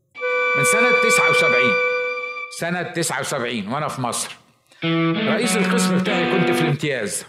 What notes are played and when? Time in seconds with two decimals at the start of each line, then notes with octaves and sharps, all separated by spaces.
0.21 B4 D6
4.83 E3
5.16 G#3 A3
5.43 F#3
6.07 F3 B3